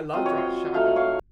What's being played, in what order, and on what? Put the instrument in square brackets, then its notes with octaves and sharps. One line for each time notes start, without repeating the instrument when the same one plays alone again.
[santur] F#3 C4 F4 D#5
C#5
C5 D#5
F#3 A3 D#4 F5
F#5
C#5 F5